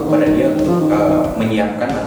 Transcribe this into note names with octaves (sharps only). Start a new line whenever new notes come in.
D#3
D#3
D#3
D#3
F3
D#3